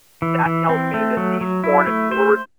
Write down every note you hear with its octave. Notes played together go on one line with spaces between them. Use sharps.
E3
E3
C4
A3
F#3
F#3
E4
A3
C5